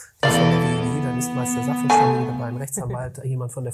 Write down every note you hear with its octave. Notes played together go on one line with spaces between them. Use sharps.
E2 E3 A4 D5 F5
B3
A3 G#5